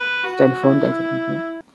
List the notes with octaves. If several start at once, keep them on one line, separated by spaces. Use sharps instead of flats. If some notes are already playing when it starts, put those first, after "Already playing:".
Already playing: B4
F#4
E4